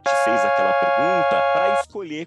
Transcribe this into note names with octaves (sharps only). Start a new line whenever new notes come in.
C#5 F5 G#5